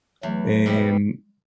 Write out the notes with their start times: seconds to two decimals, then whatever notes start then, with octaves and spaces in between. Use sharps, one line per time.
0.23 E2 F#3 A3
0.66 B2 G3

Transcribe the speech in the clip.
אמ,